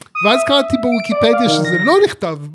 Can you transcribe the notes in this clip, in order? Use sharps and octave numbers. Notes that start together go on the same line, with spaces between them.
D#6
E5
D7
D5
F5
D#3
A#6